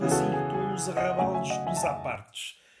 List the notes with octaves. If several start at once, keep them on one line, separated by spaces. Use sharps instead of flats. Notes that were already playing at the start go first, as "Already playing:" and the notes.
Already playing: C#3 E3 B3
F#4 A4
G#4
G#4
D#5 F#5
C#3 F#3 A3 E5 G#5
E5 G#5
D#5 F#5
E5 G#5
A5
E5 G#5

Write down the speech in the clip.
assim, estou nos arrabalos dos apartes.